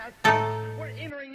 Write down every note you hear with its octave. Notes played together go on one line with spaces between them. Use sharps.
A2 A3 D#4 A4